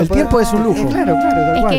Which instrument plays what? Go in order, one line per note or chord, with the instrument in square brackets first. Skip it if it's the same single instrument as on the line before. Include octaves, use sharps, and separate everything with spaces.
[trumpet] A#3
[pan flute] C#4
[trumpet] F5